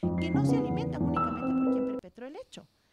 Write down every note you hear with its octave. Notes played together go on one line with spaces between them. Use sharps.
F2
C7
C#3
B3
E2
E2
E6
C4
B4